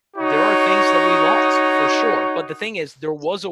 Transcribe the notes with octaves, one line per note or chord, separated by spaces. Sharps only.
D#4 F#4 C#5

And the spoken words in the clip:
There are things that we lost for sure, but the thing is there was a